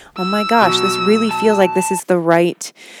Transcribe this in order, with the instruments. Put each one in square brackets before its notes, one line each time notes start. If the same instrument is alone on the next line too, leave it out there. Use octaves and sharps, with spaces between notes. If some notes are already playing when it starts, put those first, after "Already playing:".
[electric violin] E6
[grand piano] B2 F#3
[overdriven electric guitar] A5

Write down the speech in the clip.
Oh my gosh, this really feels like this is the right